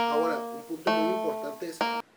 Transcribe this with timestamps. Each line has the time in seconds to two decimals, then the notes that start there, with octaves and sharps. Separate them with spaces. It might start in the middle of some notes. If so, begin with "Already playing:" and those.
Already playing: A#3
0.87 A3
1.81 A#3